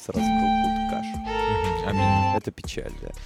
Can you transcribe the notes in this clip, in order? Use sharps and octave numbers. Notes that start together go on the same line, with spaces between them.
A3 G5
A4 A#4
G2 C4 A5